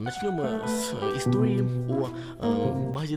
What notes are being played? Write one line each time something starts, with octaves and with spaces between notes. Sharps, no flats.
F#5
A3
B4
G4
B2
E4
A#3
C3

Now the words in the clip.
начнем с истории о э, базе